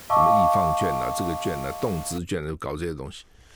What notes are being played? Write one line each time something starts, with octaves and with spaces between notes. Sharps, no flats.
D#5 F5 A5 C#6 D6 E6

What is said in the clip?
什么易放券啊，这个券啊，动资券啊，搞这些东西，